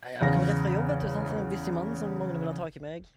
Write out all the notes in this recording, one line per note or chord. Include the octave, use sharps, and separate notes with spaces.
E2 C#3 F5 A#6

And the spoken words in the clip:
Ja, jeg kommer rett fra jobb, vet du. Sånn, Ja, en busy mann som mange vil ha tak i meg.